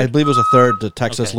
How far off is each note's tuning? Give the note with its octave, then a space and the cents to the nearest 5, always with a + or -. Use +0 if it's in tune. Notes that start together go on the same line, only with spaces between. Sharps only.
D#6 +35